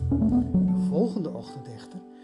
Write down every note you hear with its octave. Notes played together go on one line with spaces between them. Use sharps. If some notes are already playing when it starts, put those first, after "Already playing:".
Already playing: E2 B2
C#4
A3
B3
F#3